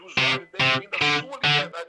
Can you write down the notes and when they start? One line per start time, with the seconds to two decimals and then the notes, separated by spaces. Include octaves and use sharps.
0.18 C3
0.60 C3
1.02 D3
1.45 D3